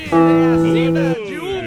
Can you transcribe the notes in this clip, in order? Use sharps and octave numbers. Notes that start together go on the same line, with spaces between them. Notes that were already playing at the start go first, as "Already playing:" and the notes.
E3